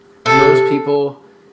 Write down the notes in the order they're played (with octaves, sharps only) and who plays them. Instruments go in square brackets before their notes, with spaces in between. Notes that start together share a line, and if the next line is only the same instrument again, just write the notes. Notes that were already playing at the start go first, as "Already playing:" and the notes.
[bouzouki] C3 [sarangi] A4